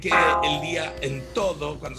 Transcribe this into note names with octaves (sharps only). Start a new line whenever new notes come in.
F3 G#3 C4 E4 G4